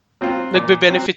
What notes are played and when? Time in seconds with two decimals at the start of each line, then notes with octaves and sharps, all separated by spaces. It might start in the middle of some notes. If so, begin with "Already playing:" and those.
0.21 F#3 C4 F4
0.54 A#2
0.89 F#3 C4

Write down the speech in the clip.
nagbe-benefit